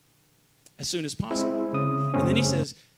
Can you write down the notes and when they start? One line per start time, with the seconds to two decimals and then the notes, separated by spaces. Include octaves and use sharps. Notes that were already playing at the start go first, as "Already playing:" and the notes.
1.31 G#3 C4 E4
1.73 C#3 D#6
2.14 F#2 C#3 A3 C4 C#4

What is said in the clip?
as soon as possible. And then he says,